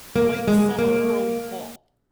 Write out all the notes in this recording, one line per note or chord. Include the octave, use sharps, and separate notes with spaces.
A#3
G#3
A#3